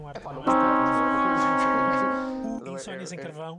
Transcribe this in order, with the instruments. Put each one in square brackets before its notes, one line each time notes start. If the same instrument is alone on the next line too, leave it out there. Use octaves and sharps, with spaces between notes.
[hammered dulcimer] C4 D#4 [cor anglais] C#4